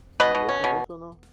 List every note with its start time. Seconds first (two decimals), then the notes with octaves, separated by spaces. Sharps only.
0.20 B2 B4 D#5
0.35 B2
0.49 C#4
0.64 B2